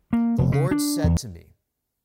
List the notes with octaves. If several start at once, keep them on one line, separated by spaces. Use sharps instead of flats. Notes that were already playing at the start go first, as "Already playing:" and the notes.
A#3
F1
C#3
D4
E2